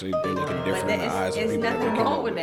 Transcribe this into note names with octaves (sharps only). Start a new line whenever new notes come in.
D#5
D5
C5
C3 D#3 A#3 A#4
G4
A4
A#2 G3 A#3 A#4